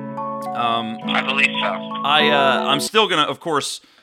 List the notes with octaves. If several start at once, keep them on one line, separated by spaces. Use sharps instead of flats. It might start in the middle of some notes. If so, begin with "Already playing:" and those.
Already playing: C#3 A3 C#4 E4 A4
A5 C#6
F#5
E3 A3 C#4
B5
E5 A5
A5 C#6
A3 F#4 B4 F#5 B5
B5 E6
E5 A5